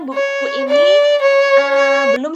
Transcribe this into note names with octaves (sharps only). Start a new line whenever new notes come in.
C#5
D5
C#5
C#5